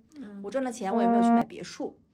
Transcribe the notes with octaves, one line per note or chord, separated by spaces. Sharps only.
A#3